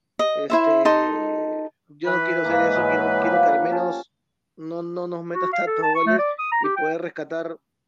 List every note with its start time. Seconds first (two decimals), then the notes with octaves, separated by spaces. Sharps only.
0.19 D#5
0.50 E4 C5 E5
0.85 D#4 A4 D#5 C6
2.06 E3 B4
2.45 G#2 A#3
2.76 G#2 F#3 G#3
3.20 F3 A#3 G4
3.71 C#4 A5
5.34 F#4
5.53 F5
5.67 A4
5.83 A5
5.95 C#6
6.06 A3
6.19 D5
6.39 D#6
6.52 A#5
6.64 G4
6.76 G5